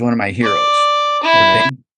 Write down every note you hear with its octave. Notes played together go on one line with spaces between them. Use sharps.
D5
E4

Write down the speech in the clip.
one of my heroes. Okay. Right.